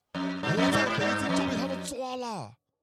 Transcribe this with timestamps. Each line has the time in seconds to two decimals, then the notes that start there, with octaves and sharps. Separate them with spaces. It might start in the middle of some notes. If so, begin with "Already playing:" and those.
0.15 F2
0.43 G2
0.57 F2
0.72 G2
0.86 G#2
1.00 G2
1.29 F2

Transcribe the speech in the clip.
我在北京就被他们抓了，